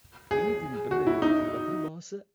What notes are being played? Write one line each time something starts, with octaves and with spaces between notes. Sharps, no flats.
G#4
F#4
E4
D#4